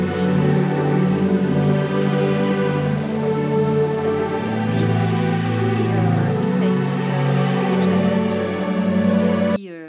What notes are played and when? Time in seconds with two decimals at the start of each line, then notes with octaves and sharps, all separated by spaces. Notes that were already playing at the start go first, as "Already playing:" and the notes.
Already playing: F#2 D3 F#3 B3 F#4 A4
0.14 G4
0.97 F#2 D3 G3 B3
1.39 G4
1.81 B4
2.23 G4
2.64 F#2 D3 A3
3.06 A4
3.89 G4
4.31 A2 E3 B3 G4
4.73 F#4
5.14 G4
5.98 C#3 F#3 B3 A4
6.40 F#4
6.81 G4
7.24 B4
7.65 G2 F#3 A3 D5
8.07 C#5
8.49 C#5
8.91 B4